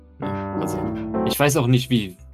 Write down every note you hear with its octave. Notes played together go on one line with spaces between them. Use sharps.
G2
D#3 F#3
A2
F#3 A3 C4